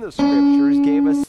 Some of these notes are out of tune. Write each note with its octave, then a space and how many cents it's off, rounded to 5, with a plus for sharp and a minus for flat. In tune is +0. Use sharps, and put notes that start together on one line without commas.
C#4 +35